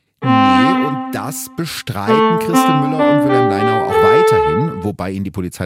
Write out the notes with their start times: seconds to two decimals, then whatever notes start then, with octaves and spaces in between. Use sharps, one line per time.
0.24 C4
2.08 A3
2.53 C4
2.99 D4
3.29 G4
3.59 G4
3.90 A4